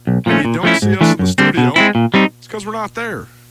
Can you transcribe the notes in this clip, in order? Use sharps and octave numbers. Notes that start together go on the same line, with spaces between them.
B1
A#2 F3 A3 C#4
A#2
F3 A3 C#4 E4
G#2
E3 A3 D4
F#2
D3 G3 C4
B2
G#3 C4 E4
A#2
G3 C4 D#4